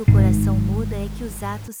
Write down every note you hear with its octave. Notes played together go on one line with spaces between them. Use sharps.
G#1 G#2